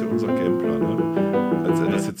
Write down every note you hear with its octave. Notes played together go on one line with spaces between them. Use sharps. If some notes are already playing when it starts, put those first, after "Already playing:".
Already playing: A3
A#2
C4
F3
A3
E3
E3
G3
B3
E3
E3
G3